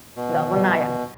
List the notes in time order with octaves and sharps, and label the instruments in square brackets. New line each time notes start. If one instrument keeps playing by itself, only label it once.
[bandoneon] B2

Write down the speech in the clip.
Enggak pernah ya.